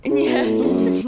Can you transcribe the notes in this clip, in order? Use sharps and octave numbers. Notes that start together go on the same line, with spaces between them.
C#3
B2
A2
E2
F#2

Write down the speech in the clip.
Nie.